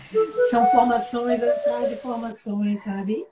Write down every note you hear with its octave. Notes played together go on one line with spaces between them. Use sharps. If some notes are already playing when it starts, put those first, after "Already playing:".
A4
B4
F#5
E5
D5
D5
C#5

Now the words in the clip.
São formações atrás de formações, sabe?